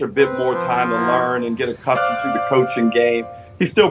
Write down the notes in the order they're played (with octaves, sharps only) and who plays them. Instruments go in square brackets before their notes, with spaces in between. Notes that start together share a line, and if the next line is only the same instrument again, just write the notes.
[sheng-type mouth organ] C4 B4
[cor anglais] F3
[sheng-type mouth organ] B3 E4 A#4
[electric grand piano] C5 D5 F5 D6 F6 F#6